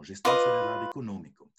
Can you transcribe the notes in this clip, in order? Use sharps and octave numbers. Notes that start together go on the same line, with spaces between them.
F4 B4 D#5 D6